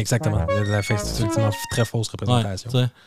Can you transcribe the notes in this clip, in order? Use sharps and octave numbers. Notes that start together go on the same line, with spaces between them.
D#3
E2
C#5
A#6
C#7
G#3
A1
E4
C#4
A#5
A#6